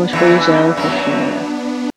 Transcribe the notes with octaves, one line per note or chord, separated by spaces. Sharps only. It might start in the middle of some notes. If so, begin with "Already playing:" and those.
Already playing: B3 D4
E2 E3
F#2 F#3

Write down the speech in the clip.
eens voor jezelf of je